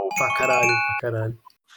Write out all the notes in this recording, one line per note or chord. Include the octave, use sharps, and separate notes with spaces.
G#5
C#7 D#7
C#6
E7
G#5 D#7
D7 E7
F#6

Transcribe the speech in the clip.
Pra caralho, pra caralho.